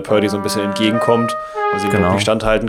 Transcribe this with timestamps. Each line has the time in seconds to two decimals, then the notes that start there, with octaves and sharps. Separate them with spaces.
0.10 G3
0.93 D#5
1.56 G#4